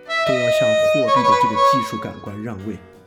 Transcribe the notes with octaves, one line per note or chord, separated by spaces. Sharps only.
E5
D#5
C#5
B4
C#5
B4
C#5